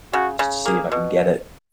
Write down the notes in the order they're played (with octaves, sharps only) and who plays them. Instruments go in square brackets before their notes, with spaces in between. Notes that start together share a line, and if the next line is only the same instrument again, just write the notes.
[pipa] C#3 [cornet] F#4
[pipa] C#3
[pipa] A#3 [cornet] G#4
[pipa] B2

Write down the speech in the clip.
just to see if I could get it.